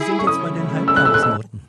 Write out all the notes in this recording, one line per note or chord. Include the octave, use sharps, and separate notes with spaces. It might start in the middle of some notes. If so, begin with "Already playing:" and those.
Already playing: E4 G#4
C#6
C#3 F#3 A3 C#4 E4 D#6
E6
F#6
E6
F#6
E6